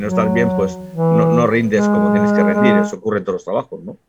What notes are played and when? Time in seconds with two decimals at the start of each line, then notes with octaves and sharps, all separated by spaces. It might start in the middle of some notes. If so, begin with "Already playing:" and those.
0.02 F#3
0.91 E3
1.70 G#3
2.53 G#3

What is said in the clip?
no estás bien, pues no, rindes como tienes que rendir. Eso ocurre en todos los trabajos, ¿no?